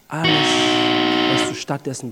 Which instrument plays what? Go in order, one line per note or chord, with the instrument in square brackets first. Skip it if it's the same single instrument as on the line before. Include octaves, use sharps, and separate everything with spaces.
[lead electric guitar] D#4 F#4